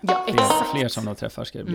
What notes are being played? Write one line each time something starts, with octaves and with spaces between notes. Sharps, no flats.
F#4
C4
D#4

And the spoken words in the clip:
Ja, Fler, exakt. fler sådana träffar ska det bli.